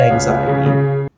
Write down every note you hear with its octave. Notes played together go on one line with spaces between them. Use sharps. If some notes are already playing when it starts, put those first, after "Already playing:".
Already playing: C#5 F5
C#2
C#2
C#3
C#3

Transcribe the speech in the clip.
anxiety